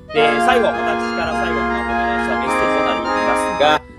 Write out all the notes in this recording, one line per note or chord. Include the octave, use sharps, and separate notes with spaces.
D#5
A#3 F4 G#4 F5
G5
A#3 F4 G#4 G#5
F6
A#3 F4 G#4 D#6
C6
A#5
A#3 F4 G#4 G#5
A#5
G#5
C6
C4 D#4 G#4 D6
C4 D#4 G#4 F6
D#6
D6
D#6
C4 D#4 G#4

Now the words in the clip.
で、最後、私から最後のまとめのメッセージとなりますが、